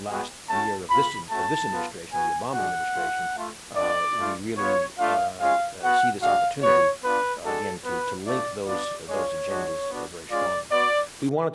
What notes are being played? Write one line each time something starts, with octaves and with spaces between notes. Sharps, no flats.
G#3 B3 F#4
A3 C#4 F#4 A5
B3 F4 B5
A3 C#4 F#4 A5
B3 F4
B3 F#4 G#5
G#3 D4 F#4 F#5
A3 F4
A3 F4
B3 D4 F4 D5
A3 F4
B3 F4 C#5
A3 D4 F4 F5
G#3 C#4 F4 F5
B3 F#4 F#5
G#3 D4 F#4 F5
B3 F#4 C#5
B3 D4 F4 B4
G#3 D4 F#4 A4
B3 F#4 B4
A3 D4 F4 D5
B3 D4 F4 D5
G#3 D4 F4 C#5
G#3 D4 F#4
B3 D4 F#4
G#3 C#4 F4 D5
B3 F#4 D5